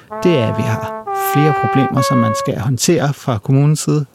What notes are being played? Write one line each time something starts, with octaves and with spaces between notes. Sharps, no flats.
A3
G4
C#5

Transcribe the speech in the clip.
Det er, at vi har flere problemer, som man skal håndtere fra kommunens side.